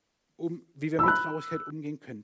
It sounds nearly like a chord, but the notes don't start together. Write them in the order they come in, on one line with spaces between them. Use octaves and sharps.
E6 B5 F#6